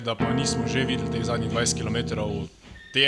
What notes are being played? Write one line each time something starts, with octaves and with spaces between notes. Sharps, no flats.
E2 C3 A3 A#3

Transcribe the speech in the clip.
da pa nismo že videli teh zadnjih 20 km te